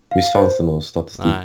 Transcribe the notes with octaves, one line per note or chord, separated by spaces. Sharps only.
F5
F5
C5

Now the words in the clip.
Visst fanns det någon statistik Nej.